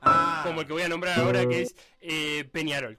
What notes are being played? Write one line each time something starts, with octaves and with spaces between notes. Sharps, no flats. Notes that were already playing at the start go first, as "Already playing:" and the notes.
E6
B2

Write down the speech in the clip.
Ah. Como el que voy a nombrar ahora, que es eh, Peñarol.